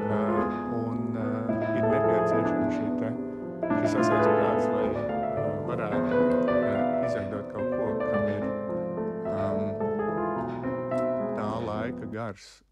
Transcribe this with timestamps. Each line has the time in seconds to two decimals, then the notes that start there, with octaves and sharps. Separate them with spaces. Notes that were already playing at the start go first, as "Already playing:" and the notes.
Already playing: A1 G#2 A4 B4
0.10 G#3
0.28 F4
0.37 E2 G#4
0.65 E2
0.93 B2
1.20 B3
1.49 A2 E4
1.62 E4
1.76 A2
1.83 A4
1.90 G#4
2.04 F3 A4
2.18 G#4
2.32 B3 E4
2.45 D4
2.59 E2
2.87 B3
3.15 C3
3.42 F3
3.63 E4
3.70 A2 D4
3.85 E4
3.97 A2 F4
4.12 G#4
4.19 B4
4.26 G#3 A4
4.43 A4
4.53 B3 B4
4.73 B4
4.81 D2 C5
4.96 D5
5.09 A3 F5
5.23 E5
5.37 D3 D5
5.65 F3
5.92 E2 C5
6.11 B4
6.20 E2
6.30 C5
6.48 B2 D5
6.62 E5
6.75 B3 F5
6.93 E5
7.03 E2 D5
7.31 C4
7.59 B2 C5
7.72 D5
7.87 A3 C5
8.00 D5
8.14 G#2 D5
8.42 C4
8.69 F3
8.97 A3
9.25 G#1 E5
9.37 E5
9.44 D5
9.53 A3
9.80 G#2 A4
9.99 G#4
10.08 E3
10.17 F4
10.36 B1
10.63 C4
10.91 B2 E5
11.20 G#3
11.47 F2
11.74 B3